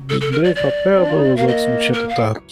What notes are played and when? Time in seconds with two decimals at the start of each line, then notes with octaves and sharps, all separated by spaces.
0.10 A4
0.21 A4
0.32 A#4
0.44 D5
0.55 D5
0.94 C4
1.01 D4
1.08 F4
1.14 D#4
1.24 C4
1.36 A#3 F5
1.48 D#5
1.93 A#4
2.09 F5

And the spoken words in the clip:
Drave papel, os outros não tinham tentado.